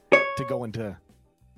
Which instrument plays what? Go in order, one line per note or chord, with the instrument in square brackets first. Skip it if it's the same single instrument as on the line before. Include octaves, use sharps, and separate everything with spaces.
[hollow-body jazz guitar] C#5